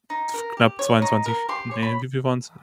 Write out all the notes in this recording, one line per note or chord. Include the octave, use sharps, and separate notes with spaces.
D#4
A#4
G4
C#5
D#4
A#4
G4 C6
C#5
B5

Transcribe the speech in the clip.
knapp 22, nee, wie viel waren es?